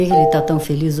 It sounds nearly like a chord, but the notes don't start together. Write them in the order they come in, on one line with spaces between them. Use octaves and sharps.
G5 A#4 E5